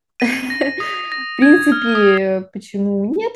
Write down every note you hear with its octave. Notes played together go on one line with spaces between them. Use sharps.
D#7
A#6
D#6
A#6
G#6
F6
D#6